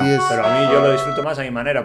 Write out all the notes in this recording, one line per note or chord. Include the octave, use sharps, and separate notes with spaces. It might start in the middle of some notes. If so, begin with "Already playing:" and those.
Already playing: F#5
F#4
F#3 E5
B3 F#4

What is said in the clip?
Así es. Pero a mí yo lo disfruto más a mi manera.